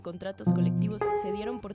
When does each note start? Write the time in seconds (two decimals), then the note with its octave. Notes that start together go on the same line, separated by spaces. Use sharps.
0.46 B2 F3
1.01 G#4